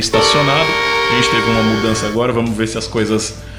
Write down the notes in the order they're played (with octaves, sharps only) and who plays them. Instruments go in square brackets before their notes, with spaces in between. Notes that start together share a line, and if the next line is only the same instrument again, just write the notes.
[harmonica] D3 A#3 C#6 [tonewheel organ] G4 [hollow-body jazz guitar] A4 D5 [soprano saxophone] A#4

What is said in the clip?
estacionado. A gente teve uma mudança agora, vamos ver se as coisas